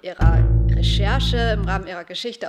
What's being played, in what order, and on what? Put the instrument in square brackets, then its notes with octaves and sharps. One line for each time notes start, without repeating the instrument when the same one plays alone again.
[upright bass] A1 A#2